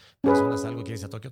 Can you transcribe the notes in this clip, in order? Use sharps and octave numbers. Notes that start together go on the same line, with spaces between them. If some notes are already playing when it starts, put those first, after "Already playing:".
C#4 G#4 B4